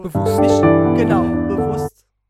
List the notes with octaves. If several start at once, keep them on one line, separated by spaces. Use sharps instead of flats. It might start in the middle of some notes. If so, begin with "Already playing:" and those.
G2
A4
D4 G4
A4
E3 D5
B3
E2
D4
D3 A4